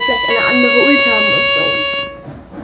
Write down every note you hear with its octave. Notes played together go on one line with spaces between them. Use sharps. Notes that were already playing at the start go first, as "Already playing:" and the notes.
Already playing: B5
C#5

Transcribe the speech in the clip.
vielleicht eine andere Ult haben und so.